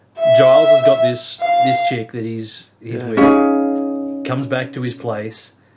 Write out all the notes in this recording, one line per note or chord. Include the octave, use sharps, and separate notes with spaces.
E5
F5
C#4 D#4 G#4 F5